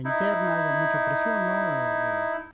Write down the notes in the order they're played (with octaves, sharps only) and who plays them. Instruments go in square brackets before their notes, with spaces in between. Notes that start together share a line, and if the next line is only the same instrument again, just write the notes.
[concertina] D#4 E4